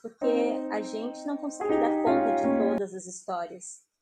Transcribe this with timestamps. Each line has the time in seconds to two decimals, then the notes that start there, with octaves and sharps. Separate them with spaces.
0.21 C4 D#4
1.61 G#4
1.69 D#4 G4
2.07 C#4 F4
2.44 A#3 C#4